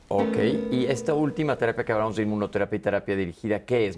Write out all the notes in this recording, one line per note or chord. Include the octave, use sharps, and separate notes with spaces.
A3 B3 C#4 A#4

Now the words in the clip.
Ok, y esta última terapia que hablamos de inmunoterapia y terapia dirigida, ¿qué es?